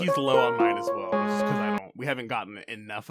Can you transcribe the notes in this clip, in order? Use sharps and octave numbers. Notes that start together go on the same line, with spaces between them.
C#5
A#4
F4
C#5
G#3 C#5
C#5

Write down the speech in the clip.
he's low on mine as well, but just because I don't, we haven't gotten enough